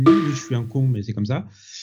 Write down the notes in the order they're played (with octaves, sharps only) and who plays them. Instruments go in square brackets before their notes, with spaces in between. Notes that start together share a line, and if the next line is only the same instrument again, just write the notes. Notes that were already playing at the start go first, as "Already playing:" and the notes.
[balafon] E4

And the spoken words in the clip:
Lee. Oui, je suis un con, mais c'est comme ça.